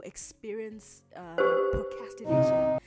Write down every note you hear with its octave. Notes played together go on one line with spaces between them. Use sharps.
G4 B4 C5
C3 D#4